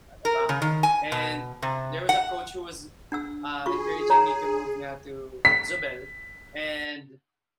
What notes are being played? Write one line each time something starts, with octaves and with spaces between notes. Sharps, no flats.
A#4
C#3
D#3
G#5
B2
C3
F#5
D4 F#5 E6
F4 F#4 G#4 C#6
C#5 A#5
B6